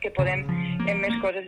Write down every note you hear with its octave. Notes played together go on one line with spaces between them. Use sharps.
C#3
F3
A#3
A#3